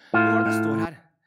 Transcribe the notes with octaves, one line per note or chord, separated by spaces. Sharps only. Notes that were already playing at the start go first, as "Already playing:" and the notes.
A2 F4
A2